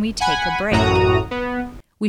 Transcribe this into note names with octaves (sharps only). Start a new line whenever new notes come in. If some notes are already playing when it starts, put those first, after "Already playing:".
F#5 G#5 B5
A1 F#2 A2 F#4 A#5 D#6
B3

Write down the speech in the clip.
we take a break. We